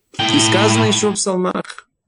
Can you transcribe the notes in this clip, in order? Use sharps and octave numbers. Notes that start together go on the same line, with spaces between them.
A2 G5